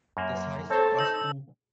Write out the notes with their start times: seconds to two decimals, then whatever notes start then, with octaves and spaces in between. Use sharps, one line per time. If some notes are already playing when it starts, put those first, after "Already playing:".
0.17 F#2 A#3
0.70 C4 A4 C5 C#5 A5
0.99 D#4 E6